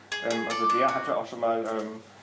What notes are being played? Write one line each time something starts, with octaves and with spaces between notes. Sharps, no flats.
G#4
G#4
A4 D5
D4
F#4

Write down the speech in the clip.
Ähm, also der hatte auch schon mal ähm,